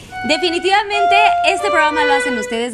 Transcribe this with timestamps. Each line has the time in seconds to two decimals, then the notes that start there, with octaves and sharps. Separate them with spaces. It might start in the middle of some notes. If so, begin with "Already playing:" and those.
0.11 F#5
0.92 F5
1.60 D5
1.92 B4